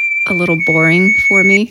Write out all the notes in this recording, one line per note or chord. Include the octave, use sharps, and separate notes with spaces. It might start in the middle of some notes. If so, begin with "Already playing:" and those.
Already playing: D7
C#7